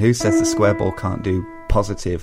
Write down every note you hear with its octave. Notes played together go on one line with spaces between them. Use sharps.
E4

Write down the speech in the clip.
Who says the square ball can't do positive?